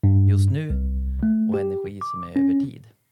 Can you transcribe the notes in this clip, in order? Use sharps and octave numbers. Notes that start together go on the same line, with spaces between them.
G2
C2
A3
G4
D6
C#4